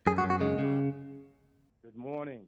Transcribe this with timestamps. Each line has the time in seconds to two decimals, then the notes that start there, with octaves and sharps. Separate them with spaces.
0.07 F#2 G#4
0.18 F#4
0.24 F#2
0.30 F#4
0.40 C#3 G#3
0.59 C#3